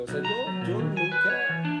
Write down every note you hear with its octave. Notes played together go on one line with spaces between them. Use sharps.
B1
A#5
F#3
A#2
D#3
G#5
B4
C#5
E3
D4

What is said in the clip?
O sea, yo, yo nunca